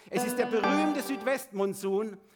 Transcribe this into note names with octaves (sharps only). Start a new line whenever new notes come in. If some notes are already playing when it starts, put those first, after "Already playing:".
B3
B3
G3 G4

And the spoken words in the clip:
Es ist der berühmte Südwestmonsun,